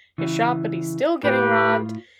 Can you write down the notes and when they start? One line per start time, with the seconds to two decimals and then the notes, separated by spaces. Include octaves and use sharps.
0.18 C#3 E3
1.23 A2 F4 G4 B4